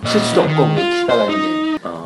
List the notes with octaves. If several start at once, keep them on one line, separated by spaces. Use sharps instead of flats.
A#2 D#5
F3 D4
D#3
F4
C5
D#4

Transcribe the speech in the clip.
킬 수도 없고 그게 키다가 이제 아.